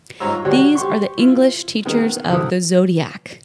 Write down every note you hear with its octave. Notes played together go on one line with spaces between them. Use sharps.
G#2 F4 C#5 A#5 E6
D3 D4 F#4 G4 C#5
G4 C6 C#6
E4 F4
D#3 A#3 B3 G#4
C2 D3 E4 D#6 E6